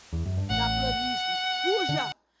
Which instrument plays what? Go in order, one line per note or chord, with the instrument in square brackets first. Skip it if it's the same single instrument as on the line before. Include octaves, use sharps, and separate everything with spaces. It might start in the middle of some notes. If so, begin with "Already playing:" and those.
[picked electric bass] E2
F#2
G2
[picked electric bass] A1 A2 [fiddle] F#5
[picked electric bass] D3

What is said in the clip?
da planície. Fuja